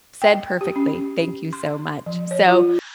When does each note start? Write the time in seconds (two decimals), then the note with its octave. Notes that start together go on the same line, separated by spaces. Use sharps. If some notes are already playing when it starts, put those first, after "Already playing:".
0.22 G5
0.61 G4
0.76 C#4
1.53 C6
2.06 F3
2.31 C#5
2.48 F4